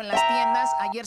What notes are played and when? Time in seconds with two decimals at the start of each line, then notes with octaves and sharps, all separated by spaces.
0.13 E5 G5 A#5